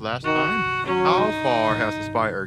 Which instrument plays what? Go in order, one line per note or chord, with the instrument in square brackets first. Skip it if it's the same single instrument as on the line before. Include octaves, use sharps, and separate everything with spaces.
[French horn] D#3 [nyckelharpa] F#4
[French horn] F#3 [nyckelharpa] C#4
[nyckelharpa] D#4